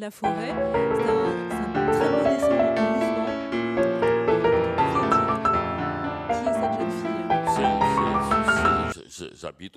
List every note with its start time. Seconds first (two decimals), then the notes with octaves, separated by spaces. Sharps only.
0.24 E3 G5
0.49 D2
0.57 C#5
0.74 C#3 A#4
0.91 A4
0.99 A#3
1.08 A4
1.25 F3
1.50 D2
1.74 D3 G4
1.88 A4
2.00 C#4 A#4
2.13 D5
2.25 C#4 E5
2.42 D5
2.51 A#2
2.59 E5
2.76 A3
3.01 E4
3.27 C#4
3.52 A#2
3.77 F3 C#5
4.02 A#2 A#4
4.28 E3 A4
4.44 A#4
4.52 F2
4.78 C#3 A5
4.95 D6
5.03 A3
5.12 E6
5.28 A3 D6
5.45 E6
5.53 F2
5.78 D3
6.04 D4
6.29 A#3 F5
6.46 E5
6.55 A2
6.63 G5
6.80 F3
7.05 E4
7.30 E3 G5
7.47 A5
7.56 C#2
7.64 G5
7.81 C#3 A#5
7.97 C#6
8.06 C#2
8.14 D6
8.31 A3 E6
8.48 F6
8.56 E2
8.65 E6